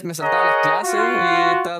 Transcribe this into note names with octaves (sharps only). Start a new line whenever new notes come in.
G#4 A#4 C#5 D#5 F#5 A#5
F4 F#4